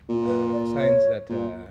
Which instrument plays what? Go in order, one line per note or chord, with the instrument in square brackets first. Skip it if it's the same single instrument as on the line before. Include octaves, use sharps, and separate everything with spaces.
[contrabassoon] A#2
[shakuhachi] B4
D5
C#5
[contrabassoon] A#2